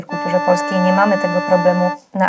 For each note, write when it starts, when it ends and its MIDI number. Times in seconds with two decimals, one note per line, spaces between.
0.10 1.92 62
0.10 1.92 81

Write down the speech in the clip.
w kulturze polskiej nie mamy tego problemu na